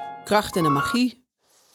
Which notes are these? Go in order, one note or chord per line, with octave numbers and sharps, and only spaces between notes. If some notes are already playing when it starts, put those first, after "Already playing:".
Already playing: F5 G#5
C6
C#6
E6
F6